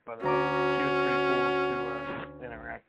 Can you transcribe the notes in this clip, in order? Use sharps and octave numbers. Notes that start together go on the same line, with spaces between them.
D2 C#4 F#4 A#5 D6